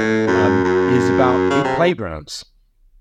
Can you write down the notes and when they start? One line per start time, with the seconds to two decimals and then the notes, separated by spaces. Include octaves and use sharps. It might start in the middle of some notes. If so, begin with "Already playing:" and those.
Already playing: A2
0.27 F#2
0.64 F#2
1.50 C#3
1.64 C3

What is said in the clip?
um, is about playgrounds,